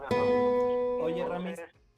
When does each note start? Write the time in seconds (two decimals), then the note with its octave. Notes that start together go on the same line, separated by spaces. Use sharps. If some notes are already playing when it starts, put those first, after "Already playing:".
0.11 B3